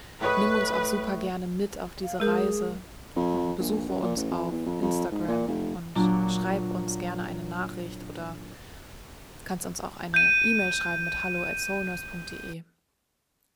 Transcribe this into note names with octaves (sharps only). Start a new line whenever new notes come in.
A2 B4 C#5 D#5
F5
G#3 G#4 A#4
F2
A#1
F#2
A#2
A1
F2
E2
F2
F2
G#2
A#2
F1
A#2 F#3 D4
G6 D#7